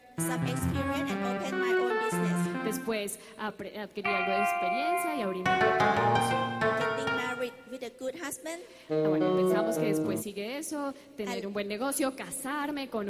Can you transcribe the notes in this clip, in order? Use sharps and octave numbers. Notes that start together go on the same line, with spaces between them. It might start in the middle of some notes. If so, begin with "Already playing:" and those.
E3
C3
F2
C#4
G3
F#4
A4
F3
C4
F4 G4 F5
F#4
A3
G#3
A#2
G5
C5
A3
A#4
A#4
D#3
F#3
E3
D#3
A2